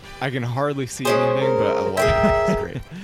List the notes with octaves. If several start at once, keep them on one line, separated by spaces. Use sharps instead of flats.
G#3 C#4 G#4 C5
A#4
G#4 A#4 E5 G5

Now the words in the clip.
I can hardly see anything, but I love it. It's great.